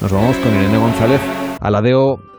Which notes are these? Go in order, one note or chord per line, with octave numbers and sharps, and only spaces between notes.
F#3 C#4 E4 C5
C#3 F#3 A3 C#4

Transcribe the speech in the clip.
Nos vamos con Irene González a la DEO